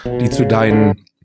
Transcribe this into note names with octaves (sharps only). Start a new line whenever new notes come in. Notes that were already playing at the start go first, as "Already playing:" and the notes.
B2
C#3
D3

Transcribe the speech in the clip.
die zu deinen,